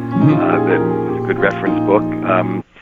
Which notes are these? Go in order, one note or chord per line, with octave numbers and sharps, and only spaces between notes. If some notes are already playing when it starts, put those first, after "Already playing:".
Already playing: A#2 C#4
C#4
F3 D#4
F4
G4
A#2 G#4
A#4
F3
G#4
A#2 G4
F3 F4
A#2 D#4
F3
A#2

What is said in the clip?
Mm-hmm. uh, that was a good reference book. Um,